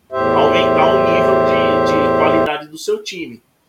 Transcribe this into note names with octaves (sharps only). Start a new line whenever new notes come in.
E2 A2 G4 C5 E5